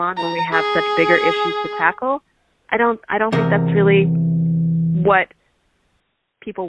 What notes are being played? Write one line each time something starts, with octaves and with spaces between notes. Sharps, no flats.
A#5
G#4
E2 C3 A#4